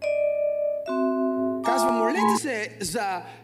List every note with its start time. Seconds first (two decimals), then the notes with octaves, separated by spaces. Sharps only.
0.02 D5 D#5
0.86 C4 F#4 E5
1.64 F4 E5 G#5 A#5 D6
2.15 A3 G#4 G#5 B5 C6